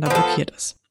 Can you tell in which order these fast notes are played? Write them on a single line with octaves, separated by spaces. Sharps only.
B3 F3 A4